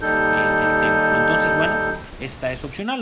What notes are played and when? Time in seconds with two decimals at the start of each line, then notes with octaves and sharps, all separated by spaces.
0.01 D#2 G3 D#4 A4 G6